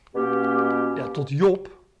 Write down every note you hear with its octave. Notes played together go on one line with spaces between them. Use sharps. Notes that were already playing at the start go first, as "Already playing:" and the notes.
B2 A#3 C#4 G4